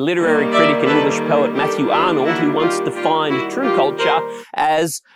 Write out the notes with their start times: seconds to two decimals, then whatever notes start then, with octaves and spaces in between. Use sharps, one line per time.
0.18 D#3 G3 A#3
0.52 D5 E5
0.87 A4 B4
1.55 D#3 G3 A#3 D4 G4 A4
1.91 F4 G4
2.25 E4 F#4
2.59 F4 G4
2.94 D#3 G3 A#3 F4 G4
3.29 E4 F#4
3.63 F4 G4
3.98 A#4 C5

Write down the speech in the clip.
literary critic and English poet Matthew Arnold, who once defined true culture as